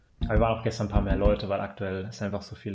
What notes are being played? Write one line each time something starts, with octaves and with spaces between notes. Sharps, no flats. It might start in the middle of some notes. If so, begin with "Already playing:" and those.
A#3
A#3
A#3
C4
A#3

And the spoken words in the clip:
Aber wir waren auch gestern ein paar mehr Leute, weil aktuell ist einfach so viel